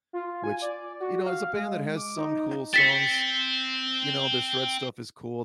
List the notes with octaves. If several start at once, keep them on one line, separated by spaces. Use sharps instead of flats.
F4
G#5
D5
F#4
F5
G#3
D6
D#4
C4 A6 B6 C#7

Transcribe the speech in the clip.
which you know is a band that has some cool songs. You know, their shred stuff is cool.